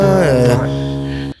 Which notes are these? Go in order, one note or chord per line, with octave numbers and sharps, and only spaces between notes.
C#2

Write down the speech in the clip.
euh, Ouais.